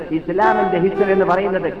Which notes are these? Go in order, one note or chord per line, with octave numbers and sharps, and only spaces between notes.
F#4
G4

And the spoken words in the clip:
ഇസ്ലാമിന്റെ ഹിസ്റ്ററി എന്ന് പറയുന്നത്